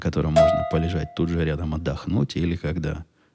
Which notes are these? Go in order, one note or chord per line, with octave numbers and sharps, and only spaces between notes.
E5 F5 D#6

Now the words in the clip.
котором можно полежать тут же рядом отдохнуть, или когда